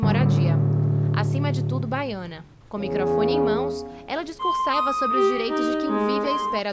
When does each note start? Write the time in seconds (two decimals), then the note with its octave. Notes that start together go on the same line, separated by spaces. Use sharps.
0.03 A2 D3 G3
2.77 E2 C#3
4.40 C6
4.72 D#6
5.13 G4
5.49 D#4
5.89 G#3
6.26 C6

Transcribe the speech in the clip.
Moradia. Acima de tudo, baiana. Com microfone em mãos, ela discursava sobre os direitos de quem vive à espera